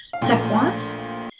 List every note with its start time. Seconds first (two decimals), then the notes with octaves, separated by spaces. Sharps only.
0.13 F5
0.21 A#1 A#2 F3 A3 G5